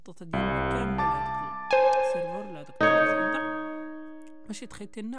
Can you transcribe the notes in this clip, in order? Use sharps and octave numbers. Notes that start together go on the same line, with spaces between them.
C2 F5
A5 D6 A6
C5 G#5
D#4 C#5